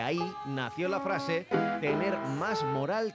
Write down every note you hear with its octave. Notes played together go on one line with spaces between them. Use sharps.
G#4 D6
C#4
E3 G#3 B3 F5
D#2 G#3 E4
A4